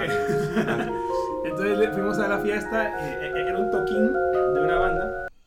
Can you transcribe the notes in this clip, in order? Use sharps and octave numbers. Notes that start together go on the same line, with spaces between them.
G#4 F5 F6
G#4
F4
F4
F#4 A#4 A#5
C5 C6
D#4
D#4 D#5 D#6
C5 F5 F6
F#5 F#6
D#4
D#5 D#6
F4 F5 F6
G#4 F#5 F#6
F4 G#5 G#6
A#5 A#6
C5
G#5 G#6
A#4 F#5 F#6
F#4
F#4 F5 F6
F5 F6
A#4
F5 F6
F#4 F#5 F#6
C5
F#4 F5 F6
F#4 D#5 D#6
A#4 F5 F6
F5 F6
C#5
F5 F6
C#5 F#5 F#6